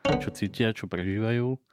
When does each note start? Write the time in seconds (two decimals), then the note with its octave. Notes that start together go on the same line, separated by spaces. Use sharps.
0.05 C#4
0.09 D3
0.12 B3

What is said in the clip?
čo cítia, čo prežívajú